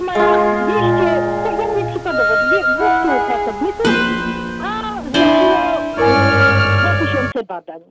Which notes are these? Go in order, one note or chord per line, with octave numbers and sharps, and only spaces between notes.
G#3 F4 G#4
A#2
D#5 F6
E4 F#5
G#4
A#1 A#3 B4 C5
D4 E4 C5 D5 G#5
G1 G#2 E4 A#4 C#5 D5 G#5 F6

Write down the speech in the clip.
ma 200, to ja mówię przykładowo, dwie, 200 pracowników, a zleciło y, 2000 badań.